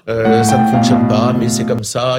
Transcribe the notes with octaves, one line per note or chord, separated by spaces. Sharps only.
A2 F#5
A2
G5
A2
B2 F5
B2 F5